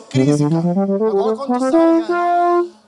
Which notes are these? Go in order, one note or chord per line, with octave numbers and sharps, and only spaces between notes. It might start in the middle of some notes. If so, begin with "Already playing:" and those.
C3
D3
D3
E3
F3
G3
G3
A3
G3
A3
B3
C4
E4
F4